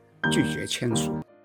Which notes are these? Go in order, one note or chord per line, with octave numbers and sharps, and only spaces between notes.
D#2 D#3 G3 A#3 G6
D#2 D#3 G3 A#3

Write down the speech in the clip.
拒绝签署